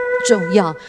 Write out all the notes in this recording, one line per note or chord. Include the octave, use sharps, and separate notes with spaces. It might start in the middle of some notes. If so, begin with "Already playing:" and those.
Already playing: B4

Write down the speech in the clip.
重要。